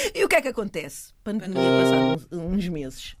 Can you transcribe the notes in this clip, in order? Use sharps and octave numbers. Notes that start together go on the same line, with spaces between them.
C3 A#4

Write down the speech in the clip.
E o que é que acontece? Pandemia, Pandemia. passado uns, uns meses.